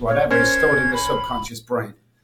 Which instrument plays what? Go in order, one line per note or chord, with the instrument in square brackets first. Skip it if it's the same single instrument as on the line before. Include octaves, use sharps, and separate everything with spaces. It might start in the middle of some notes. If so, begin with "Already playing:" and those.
[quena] C#5
[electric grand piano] C#4 A#4 C5 [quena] G#6
[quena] B5